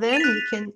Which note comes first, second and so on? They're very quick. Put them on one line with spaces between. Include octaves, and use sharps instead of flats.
F7 D#7 A6 B6 F#6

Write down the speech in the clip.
them, you can